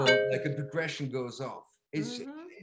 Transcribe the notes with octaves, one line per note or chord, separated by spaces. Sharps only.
G#4 C5 D#5 G6 C#7 F#7